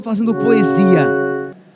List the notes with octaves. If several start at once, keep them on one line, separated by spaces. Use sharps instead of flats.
C#3 F#4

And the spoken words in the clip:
fazendo poesia,